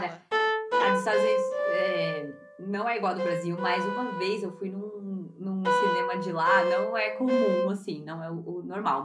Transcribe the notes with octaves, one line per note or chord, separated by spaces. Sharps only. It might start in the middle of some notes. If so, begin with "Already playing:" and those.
A4
B4
C5
D5
C5
B4
B4
C5
C5